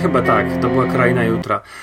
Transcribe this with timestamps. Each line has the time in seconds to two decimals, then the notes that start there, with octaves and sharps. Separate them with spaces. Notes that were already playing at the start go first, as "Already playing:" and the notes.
Already playing: F2 C3 F3
0.24 F#4
0.59 F#4